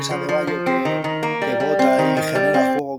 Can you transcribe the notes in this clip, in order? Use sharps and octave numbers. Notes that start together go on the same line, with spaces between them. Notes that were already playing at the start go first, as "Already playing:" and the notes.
Already playing: C#3
F3
F3
F3
C4
D#3
D#3
A#3
G3
G3
C4
D#3
D#3
G3
C4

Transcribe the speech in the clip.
es Adebayo que, que bota y genera juego